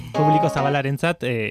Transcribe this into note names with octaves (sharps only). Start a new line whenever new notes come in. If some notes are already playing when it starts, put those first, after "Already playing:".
G#3 C#4
F#3 B3